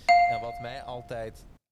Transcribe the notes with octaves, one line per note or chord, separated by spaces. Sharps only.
F5